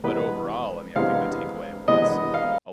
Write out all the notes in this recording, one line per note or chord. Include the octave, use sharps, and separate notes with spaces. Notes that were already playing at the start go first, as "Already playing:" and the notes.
C3 E3 G#3 B3 B4
C3 E3 G#3 B3 F5
C3 E3 G#3 B3 D#5
F5